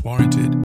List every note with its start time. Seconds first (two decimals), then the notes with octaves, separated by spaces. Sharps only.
0.19 C3 E3 B3 D4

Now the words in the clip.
warranted.